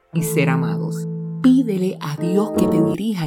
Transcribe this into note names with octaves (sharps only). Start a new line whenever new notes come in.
E3 A3
A3 D#4 G4
F#3 A3 E4 G#4